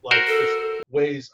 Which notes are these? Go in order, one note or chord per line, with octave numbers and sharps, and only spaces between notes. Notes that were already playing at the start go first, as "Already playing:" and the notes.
F#4 A#4 C5
A4